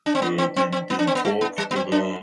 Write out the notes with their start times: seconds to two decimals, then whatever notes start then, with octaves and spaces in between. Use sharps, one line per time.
0.06 D4
0.15 C4
0.22 B3
0.38 C4
0.56 C4
0.72 C4
0.90 B3
0.99 D4
1.07 C4
1.15 B3
1.25 A3
1.41 B3
1.58 G3
1.71 B3
1.76 C4
1.92 D4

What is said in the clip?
Äh, den, den Talk, der da